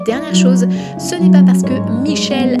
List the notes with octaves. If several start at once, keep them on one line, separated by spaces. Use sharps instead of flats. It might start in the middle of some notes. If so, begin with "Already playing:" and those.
Already playing: D5
E4
F#3
C#4
C#3
E4
F#3
C#4
G#2 C#5
D4
G#3
B3